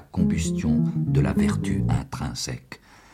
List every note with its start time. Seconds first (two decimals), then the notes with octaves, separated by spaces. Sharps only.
0.19 G#3
0.32 E2
0.45 F3
0.65 A#3
0.78 E3
0.95 D#3
1.07 C#3
1.21 G2
1.37 G#3
1.50 G#1
1.62 G2
1.78 A#1